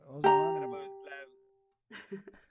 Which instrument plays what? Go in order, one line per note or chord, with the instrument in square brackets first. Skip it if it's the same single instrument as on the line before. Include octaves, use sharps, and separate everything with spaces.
[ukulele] G4 A#5